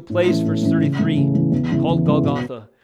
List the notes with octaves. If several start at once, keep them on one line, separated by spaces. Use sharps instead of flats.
A2
E3 A3 C#4
A2
E3 A3 C#4
C#3
E3 A3
C#3
E3 A3
E2
C#3 E3
E2
C#3 E3
B2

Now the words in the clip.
place, verse 33, called Golgotha,